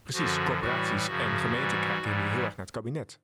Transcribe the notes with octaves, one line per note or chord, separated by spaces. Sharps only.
F#2 D3 F3 F#4
A2 E3 G3 F#4
F#2 C#3 F3 F#4
G#2 E3 G3
G#2 E3 G3